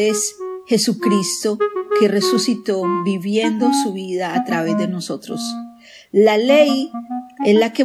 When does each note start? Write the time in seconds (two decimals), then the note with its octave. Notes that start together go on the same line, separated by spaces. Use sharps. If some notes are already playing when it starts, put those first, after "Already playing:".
0.09 G#4
0.39 F#4
1.00 F4
1.60 G#4
1.76 F#4
1.91 G#4
2.21 F#4
2.82 F4
3.43 D#4
3.59 C#4
4.35 B3
4.50 A#3
4.66 G#3
5.26 A#3
6.48 A#3
6.58 B3
6.68 A#3
6.94 A#3
7.10 B3
7.39 C#4
7.55 D#4